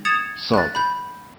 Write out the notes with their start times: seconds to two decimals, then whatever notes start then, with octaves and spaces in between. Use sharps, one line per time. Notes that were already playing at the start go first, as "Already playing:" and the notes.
0.05 D#6 G#6 A6 C#7 E7 F7
0.54 F#6 A6
0.75 B5 G6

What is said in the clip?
third.